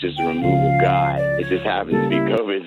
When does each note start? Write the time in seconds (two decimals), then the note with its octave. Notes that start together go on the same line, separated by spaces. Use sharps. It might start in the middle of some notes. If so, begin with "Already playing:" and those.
Already playing: D2 D4
0.17 G5
0.42 C#2 C#3 F3 F5
1.17 D5
1.41 C#5
1.91 C#3 G3 A#3 A4
2.09 E4